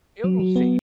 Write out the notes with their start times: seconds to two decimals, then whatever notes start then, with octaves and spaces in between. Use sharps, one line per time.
0.24 F#3
0.39 F#3
0.56 B3